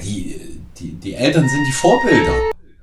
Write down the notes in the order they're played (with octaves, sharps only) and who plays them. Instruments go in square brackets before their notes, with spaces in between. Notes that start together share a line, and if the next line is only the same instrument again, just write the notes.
[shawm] A#5
[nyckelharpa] A4